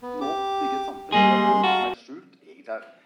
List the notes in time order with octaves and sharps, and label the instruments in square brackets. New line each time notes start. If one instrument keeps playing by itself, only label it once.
[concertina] B3
G4 D6
[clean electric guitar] G3 A#3 G#4 [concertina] G#3 C6
[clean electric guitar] F#4 [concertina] F5 A5 A#5